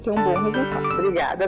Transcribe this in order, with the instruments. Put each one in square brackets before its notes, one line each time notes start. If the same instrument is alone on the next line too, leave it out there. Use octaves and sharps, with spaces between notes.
[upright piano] D3 [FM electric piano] A5
[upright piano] D3 [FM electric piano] D6
[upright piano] G3 [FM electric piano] G6
[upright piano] D3
[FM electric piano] D6
[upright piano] D3 [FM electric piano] E6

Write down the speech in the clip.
ter um bom resultado. Obrigada,